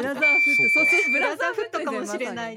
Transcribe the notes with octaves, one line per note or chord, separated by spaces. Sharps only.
D7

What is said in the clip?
ブラザーフット。そうそう、ブラザーフットかもしれない。